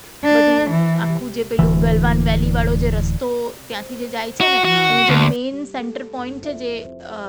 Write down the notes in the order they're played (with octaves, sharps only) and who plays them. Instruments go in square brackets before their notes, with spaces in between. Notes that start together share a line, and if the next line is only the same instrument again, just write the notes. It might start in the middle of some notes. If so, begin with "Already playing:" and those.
[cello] D4
E3
[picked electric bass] D1 D2 E3
[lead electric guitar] F#4
F#4
D2